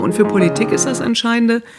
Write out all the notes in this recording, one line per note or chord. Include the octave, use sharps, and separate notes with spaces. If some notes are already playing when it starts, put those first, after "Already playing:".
Already playing: G#2 F3
G#3
G#2
C#3 D#5
D#2
F3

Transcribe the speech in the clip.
Und für Politik ist das Entscheidende,